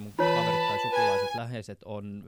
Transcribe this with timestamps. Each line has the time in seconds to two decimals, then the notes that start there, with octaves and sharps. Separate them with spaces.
0.19 E3 F4 B4 C#5 A5 B5
0.92 B4 G#5